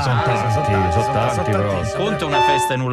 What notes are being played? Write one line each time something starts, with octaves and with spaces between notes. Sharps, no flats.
G4 D5 D#5 G#5
F#4 A5